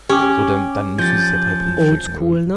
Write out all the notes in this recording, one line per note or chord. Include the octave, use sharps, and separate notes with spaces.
C#4 G4 D6
F3 G6 A6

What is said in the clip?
So, dann, dann müssen sie es ja per Brief Oldschool, ne?